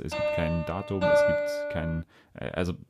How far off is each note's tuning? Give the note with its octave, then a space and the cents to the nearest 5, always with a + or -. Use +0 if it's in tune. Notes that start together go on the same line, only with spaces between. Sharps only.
D4 +35
D4 -5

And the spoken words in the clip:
Es gibt kein Datum, es gibt kein, äh, also